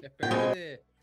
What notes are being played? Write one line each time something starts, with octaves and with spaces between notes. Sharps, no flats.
G5
B2 G#3 C4 G#5